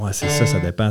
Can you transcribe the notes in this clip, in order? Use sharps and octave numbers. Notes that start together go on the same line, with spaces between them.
D3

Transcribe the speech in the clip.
Ouais, c'est ça, ça dépend.